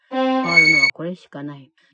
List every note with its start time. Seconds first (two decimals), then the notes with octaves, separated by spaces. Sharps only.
0.13 C4
0.48 C#7